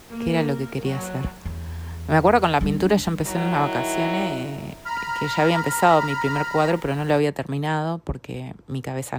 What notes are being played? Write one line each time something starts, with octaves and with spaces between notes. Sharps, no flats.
A#3
A#4
F#3
E2
G3 D4
D#3 F#3 E4
A#5 B5 F6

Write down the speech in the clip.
qué era lo que quería hacer. Me acuerdo con la pintura, yo empecé en unas vacaciones eh, que ya había empezado mi primer cuadro, pero no lo había terminado porque mi cabeza